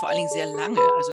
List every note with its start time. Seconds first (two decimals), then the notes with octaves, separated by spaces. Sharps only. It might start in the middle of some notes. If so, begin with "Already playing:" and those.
Already playing: A5
0.09 D5
0.31 G#4
0.54 G#4
0.77 B4 B5